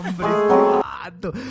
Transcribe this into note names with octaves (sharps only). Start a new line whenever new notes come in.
G#3 A3 G#4
F#3 B3 C4